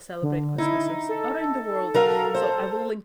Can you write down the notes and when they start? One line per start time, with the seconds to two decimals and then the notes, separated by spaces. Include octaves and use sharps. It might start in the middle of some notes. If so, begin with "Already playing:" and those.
0.22 D3
0.58 D#4 E4
1.09 A4
1.94 F#3 A#4 F5
2.35 C5